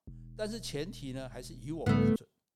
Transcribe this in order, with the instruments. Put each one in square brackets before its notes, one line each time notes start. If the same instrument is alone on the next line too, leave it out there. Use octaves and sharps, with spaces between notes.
[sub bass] E1
[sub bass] A#1 [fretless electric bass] G#2 C#3 G3 [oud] A3 B3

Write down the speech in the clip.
但是前提呢，还是以我为准。